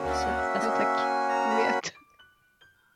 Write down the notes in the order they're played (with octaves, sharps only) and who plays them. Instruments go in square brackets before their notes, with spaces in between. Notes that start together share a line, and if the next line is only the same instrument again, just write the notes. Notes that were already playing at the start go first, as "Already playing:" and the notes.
Already playing: [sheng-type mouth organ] A#3 C#4 F#4
E5
F#5
E5
D#5
E5
G#5
A#5
B5